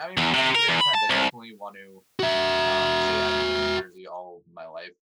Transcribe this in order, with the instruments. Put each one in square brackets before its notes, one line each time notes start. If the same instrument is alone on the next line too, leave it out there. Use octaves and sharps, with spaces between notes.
[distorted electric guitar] E2
C3
A#4
E2
B5
A5
C2
[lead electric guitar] F#4 E5